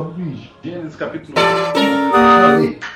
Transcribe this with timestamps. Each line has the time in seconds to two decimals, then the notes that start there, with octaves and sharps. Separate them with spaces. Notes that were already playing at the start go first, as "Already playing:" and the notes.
1.36 E3 G4 A4 D5
1.75 C#4 A4 A#4
2.12 A#3 G4 D5 F#5 D#6